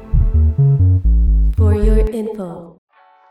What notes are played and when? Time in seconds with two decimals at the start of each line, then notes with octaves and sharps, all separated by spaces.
0.13 D#1
0.34 D#2
0.58 C#3
0.79 F#2
1.04 A1
1.27 G#1
1.58 F2
1.82 F#1